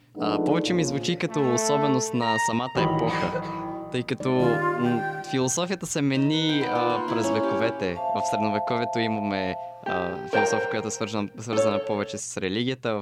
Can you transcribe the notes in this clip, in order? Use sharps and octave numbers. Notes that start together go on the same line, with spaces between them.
F3 G#3 A3 B3 D4 D#4
A#1 C#3 F3 F4
A3
A#5
A1 D#3 F#3 B5 F#7
G#3 D#4 D5
D#3 C#4 F4 G4
G5
D#4
B4
G5
B3
F4
A#3
E4
C#4
G4
C5 E5 F5 A5
G4
A#4 C5 D5 G5 A#5
A4 C#5